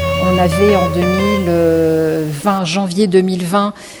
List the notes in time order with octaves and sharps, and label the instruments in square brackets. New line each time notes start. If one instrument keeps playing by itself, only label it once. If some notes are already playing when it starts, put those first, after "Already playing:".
Already playing: [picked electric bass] F2 C3 E3 [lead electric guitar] C#5
[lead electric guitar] D5
C#5
D5
C5